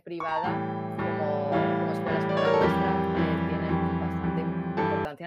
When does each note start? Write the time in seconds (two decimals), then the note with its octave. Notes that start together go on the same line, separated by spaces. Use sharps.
0.20 C#6
0.28 A#5
0.36 A5
0.44 A2 E3 G3 G5
0.98 A2 E3 G3
1.52 A2 E3 G3 F5
2.06 A2 E3 G3
2.29 D5
2.37 C#5
2.45 A#4
2.53 A4
2.61 F2 E3 G3 G4
3.15 F2 E3 G3
3.69 F2 E3 G3
4.23 F2 E3 G3
4.77 G2 E3 G3 A4